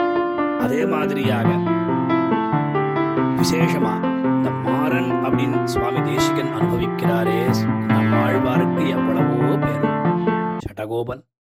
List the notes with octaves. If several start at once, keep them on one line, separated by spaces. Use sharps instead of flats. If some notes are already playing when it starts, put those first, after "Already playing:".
Already playing: D4 F4
F4
D4
B3
G3
G3
A2
F3
E4
C3
E4
A3
D3
G4
E4
C3
F3
F3
A3
C4
C3
C3
C4
B2
F4
B2
F4
G4
D3
E4
E4
F3
G4
F3
G4
A2
A2
A2
D4
C3
F3
C4
C4
D3
D3
D4
A3
F3
A3